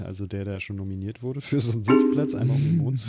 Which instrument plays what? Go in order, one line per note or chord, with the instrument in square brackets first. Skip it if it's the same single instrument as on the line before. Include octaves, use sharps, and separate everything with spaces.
[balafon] C4 D4 D#4 G4 G#4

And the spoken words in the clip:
Also der, der schon nominiert wurde für so einen Sitzplatz, einmal um den Mond zu